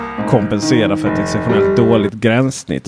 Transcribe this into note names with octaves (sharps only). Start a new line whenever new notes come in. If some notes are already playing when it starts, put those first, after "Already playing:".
Already playing: C2 A#3
G#2
D#3
F1
G3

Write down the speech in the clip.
kompensera för ett exceptionellt dåligt gränssnitt.